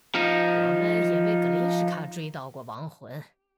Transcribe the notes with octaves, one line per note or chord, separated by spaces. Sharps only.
F3 D#4